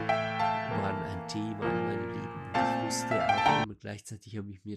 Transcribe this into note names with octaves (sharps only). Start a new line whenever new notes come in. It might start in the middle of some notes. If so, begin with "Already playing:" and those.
Already playing: A2 E3 A3 F5
E5 G5
F5 A5
E3 A#3
A#2 F3 A#3
A#2 A3 C4 F5 A5
E5
F5
G5
A5
D3 A3 G5 A#5